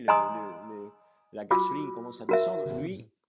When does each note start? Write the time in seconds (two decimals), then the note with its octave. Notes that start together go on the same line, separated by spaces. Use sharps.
0.08 D#5 G#5 A#5 C6 D#6 E6
1.51 F4 F#4 D6 E6
2.29 F#4 A#4 E5